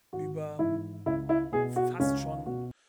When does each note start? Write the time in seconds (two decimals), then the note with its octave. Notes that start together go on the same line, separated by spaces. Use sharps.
0.13 G#1 F#4
0.59 G#2 E3 E4
1.06 C#2 E4
1.29 E4
1.52 B2 G#4
1.76 F#4
2.00 C#2 C#4
2.46 B2 F#4